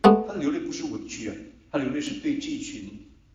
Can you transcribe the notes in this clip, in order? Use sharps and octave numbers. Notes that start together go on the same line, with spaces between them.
G#3 A3 B3